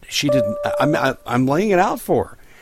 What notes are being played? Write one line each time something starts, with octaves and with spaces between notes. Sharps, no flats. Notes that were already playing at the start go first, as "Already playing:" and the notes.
D5